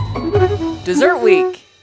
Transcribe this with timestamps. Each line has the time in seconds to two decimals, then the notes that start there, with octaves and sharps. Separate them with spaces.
0.23 E4
0.32 G#4
0.40 F#4
0.49 G#4
0.58 E4
0.94 D4
1.02 F#4
1.21 F#4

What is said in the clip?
Dessert week.